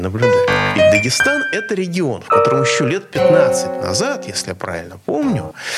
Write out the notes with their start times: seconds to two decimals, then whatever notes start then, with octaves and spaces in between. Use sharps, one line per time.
0.22 B4
0.47 G1
0.78 D#5
0.95 D7
1.20 G6
2.30 A#4 D5 D#6 E6
3.15 F#3 C4
5.22 D#2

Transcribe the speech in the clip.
наблюдали. Ведь Дагестан– это регион, в котором еще лет 15 назад, если я правильно помню,